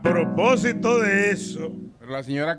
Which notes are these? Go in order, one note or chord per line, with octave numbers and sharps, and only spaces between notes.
G#2 B2 F#3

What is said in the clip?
propósito de eso, Pero la señora